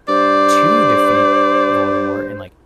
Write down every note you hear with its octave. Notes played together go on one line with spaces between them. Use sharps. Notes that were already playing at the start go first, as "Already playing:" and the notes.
G2 C5 D5